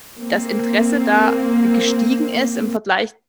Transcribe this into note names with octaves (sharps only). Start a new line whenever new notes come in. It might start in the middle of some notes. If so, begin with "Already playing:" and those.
A#3 C4